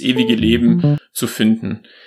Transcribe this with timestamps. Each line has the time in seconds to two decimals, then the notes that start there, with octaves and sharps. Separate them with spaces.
0.16 A4
0.41 E2
0.68 F3
0.84 D3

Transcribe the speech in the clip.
ewige Leben zu finden.